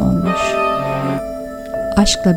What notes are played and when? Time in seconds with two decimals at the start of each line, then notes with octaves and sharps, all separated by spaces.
0.24 G4 D#5 A5
0.71 C#3 F#3 C4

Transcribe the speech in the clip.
olmuş. Aşkla